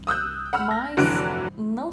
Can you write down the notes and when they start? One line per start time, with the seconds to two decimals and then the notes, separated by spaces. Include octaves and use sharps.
0.07 D#6 E6 F#6 G6
0.53 F#5 B5 E6 F6
0.71 A#6
0.97 F1 D3 E3 F#3 F#6 D7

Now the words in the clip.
Mas não